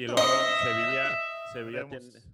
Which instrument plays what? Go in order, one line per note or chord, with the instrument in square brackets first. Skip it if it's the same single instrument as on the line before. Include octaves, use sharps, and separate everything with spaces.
[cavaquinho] D#5 [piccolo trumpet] E5